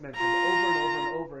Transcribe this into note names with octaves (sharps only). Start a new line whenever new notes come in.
F4 A#5